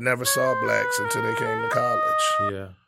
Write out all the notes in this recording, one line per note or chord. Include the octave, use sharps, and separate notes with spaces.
C#5
C5
B4
A#4
A4
A#4
D#5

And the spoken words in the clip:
never saw blacks until they came to college. Yeah.